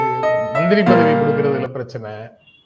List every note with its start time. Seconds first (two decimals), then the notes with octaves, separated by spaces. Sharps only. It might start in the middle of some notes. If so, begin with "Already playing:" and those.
Already playing: A4
0.23 D#5
0.55 E5
0.86 A#2 G3 A#3 F5